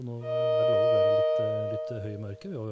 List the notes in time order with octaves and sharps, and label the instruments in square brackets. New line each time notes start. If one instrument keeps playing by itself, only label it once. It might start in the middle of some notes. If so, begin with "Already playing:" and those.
[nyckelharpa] A#4 D#5